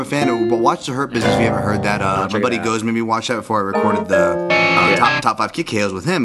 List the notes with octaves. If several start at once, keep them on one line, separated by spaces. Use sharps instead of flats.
F4
D#2 G#2 C3 B4 D5 F5
G#3 A3 A4 A#4 D#5 G#5
F3 D5
E3 C#4 D#5 C#7
C3 D4 G#6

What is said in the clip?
of a fan. Of, but watch the Hurt Business if you haven't heard that. Uh, my buddy goes made me watch that before I recorded the. Uh, Yeah. top top five kick KOs with him.